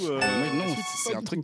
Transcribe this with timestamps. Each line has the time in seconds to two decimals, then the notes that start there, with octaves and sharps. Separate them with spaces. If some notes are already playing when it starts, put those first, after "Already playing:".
0.22 F#5 A5 C#6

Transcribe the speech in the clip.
euh, Ah, moi, non, c'est un truc tout.